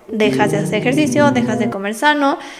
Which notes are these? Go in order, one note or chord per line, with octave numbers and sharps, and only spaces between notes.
A3
C3
D#3
F#3
D#3
C3
B2
B2
B2
A#3